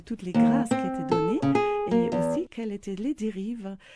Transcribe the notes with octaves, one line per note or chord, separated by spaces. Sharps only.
D#2
C4
A4
C#3
G#4
A#3
E2